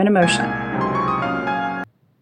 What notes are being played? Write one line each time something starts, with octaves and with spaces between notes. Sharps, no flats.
C2 A#2 G#3 G#5 G#6
C#2 C3 F#3 C4 D#4
C6
C#6
D#6
A#2 F#3 C#4 F5 F6
G#5 G#6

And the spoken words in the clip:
and emotion.